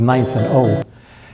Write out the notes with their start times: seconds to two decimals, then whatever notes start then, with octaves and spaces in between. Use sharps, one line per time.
0.12 C3 D#3
0.38 C#3 E3
0.64 C#3 E3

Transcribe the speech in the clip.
9th and O.